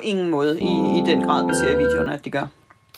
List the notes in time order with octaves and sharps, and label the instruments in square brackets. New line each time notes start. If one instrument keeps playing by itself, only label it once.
[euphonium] F2 [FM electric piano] G3
[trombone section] D#2 B4 [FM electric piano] F6 G6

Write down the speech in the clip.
ingen måde i, i den grad, vi ser i videoerne, at de gør.